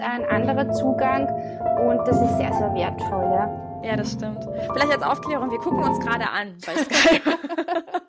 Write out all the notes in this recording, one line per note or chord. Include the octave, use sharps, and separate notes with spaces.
D5
A1 G2 F3 A3 E5
E5
D5
E5
F5
E5
F5
F5
E5
D5
E5
D6
G1 F2 C3 G3 F5
E5
A5
G5
A5
G5
F5
D2 C3 G3 A#3
E5
D5
E5
D6
D6
C6
A#5
E2 E3 G3 C4 A5
A#5
A5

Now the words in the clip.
ein anderer Zugang und das ist sehr, sehr wertvoll, ja. Ja, das stimmt. Vielleicht als Aufklärung, wir gucken uns gerade an bei Skype.